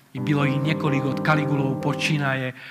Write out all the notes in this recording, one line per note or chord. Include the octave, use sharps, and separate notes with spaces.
G2
D#3 C4 G4
G2
D#3 C4 G4
G2
D#3 C4 G4
G2
D#3 C4 G4
G2